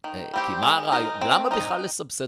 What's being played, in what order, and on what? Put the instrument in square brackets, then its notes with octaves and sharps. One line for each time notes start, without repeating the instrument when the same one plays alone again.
[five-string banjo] D#3
G3 C4 G4
G#3
D#4 A#4 D#5
C4
D#4 A#4 D#5